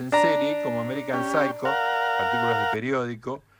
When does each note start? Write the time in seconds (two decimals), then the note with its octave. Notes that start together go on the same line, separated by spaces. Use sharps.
0.12 D4 A#5
1.14 C#4 G4
1.65 A#4 F5 F#5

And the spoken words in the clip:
en serie, como American Psycho, artículos de periódico.